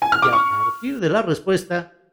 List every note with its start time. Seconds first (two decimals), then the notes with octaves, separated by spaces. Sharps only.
0.02 G#5
0.12 F6
0.22 D6
0.33 C#6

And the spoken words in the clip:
y a partir de la respuesta